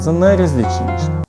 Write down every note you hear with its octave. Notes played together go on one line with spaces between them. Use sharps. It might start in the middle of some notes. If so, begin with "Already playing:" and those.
Already playing: F2 F#3 G#4
F2
F2 F#4 F#5
F4 F5
D#3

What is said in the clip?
За най-различни неща.